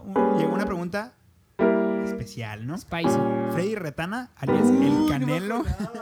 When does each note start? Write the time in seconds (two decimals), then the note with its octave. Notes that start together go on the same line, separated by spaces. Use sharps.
0.16 G3 A#3 C#4 G#4 B4
1.59 G3 A#3 E4 A#4
3.04 A#2 G3 C#4
4.47 G#2 G3 B3 G4 A#4